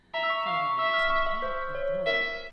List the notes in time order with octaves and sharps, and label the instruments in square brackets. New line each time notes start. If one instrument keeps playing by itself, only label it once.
[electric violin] E5 [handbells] A#5
[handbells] E6
C#6
[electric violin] F5 [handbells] C#6
[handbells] C#6
[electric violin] E5 [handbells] E6
[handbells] F6
C#6
E5
C5
C#5
[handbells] A#4 [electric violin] E5